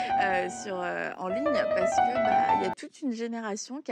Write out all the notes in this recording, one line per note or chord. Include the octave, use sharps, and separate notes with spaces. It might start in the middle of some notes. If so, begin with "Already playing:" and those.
Already playing: F#5
G5
F#5
G5
E5
D5
D#5
D#5
E5
G5
F#5
E5
F#5
G5
A5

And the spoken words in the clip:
euh, sur euh, en ligne parce que bah il y a toute une génération qui